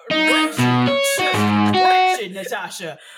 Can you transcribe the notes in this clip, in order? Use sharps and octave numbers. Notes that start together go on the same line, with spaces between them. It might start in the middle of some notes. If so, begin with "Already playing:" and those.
D#4
B2
C#5
F#4
G#2
F#4